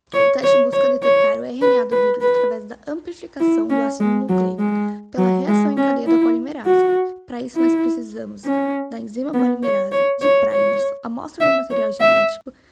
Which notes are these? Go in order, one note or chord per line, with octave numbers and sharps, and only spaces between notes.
C#5
C#5
C#5
C#5
B4
B4
B4
E4
C#4
G#3
F#3
G#3
F#3
G#3
C#4
E4
F#4
E4
C#4
B3
C#5
C#5
C#5
C#5
E5
C#5
E5